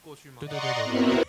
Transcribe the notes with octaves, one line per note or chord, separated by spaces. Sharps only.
D5 D#5 F#5 A#5 C6 C#6
B3 C4 E4 F#4 A#4